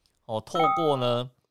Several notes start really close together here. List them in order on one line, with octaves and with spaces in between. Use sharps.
E6 G5 D#6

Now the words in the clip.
哦，透过呢